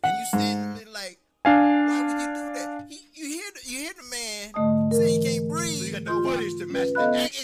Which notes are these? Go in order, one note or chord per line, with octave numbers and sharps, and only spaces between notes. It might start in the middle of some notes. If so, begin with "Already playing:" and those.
F#5
G#2
D4 F5 G#5
G#2 D3 A3 D#5 A5 D#6
E3 A#4
F4 C6 G6
C#4 B4
B3 A4 D#5 F5 B5 F#6